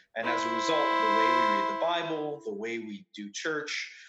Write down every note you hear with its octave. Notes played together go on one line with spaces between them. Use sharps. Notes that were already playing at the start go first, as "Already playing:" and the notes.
E4 C5